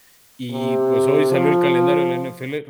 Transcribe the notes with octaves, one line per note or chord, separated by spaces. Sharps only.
C3
F3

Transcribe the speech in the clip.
Y pues hoy salió el calendario de la NFL.